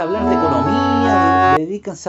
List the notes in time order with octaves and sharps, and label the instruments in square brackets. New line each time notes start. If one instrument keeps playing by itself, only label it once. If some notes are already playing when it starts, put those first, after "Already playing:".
Already playing: [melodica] E4
[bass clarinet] E2
[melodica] A4
[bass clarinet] F#2
[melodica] C#5
F#4
F#3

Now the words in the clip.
a hablar de economía, dedíquense